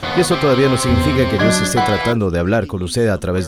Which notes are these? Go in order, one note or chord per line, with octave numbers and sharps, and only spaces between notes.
D#2 B3
C4 G4
E2 B3
F#3 D4 D#5 G#6
E4 B4 F#5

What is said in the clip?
Y eso todavía no significa que Dios esté tratando de hablar con usted a través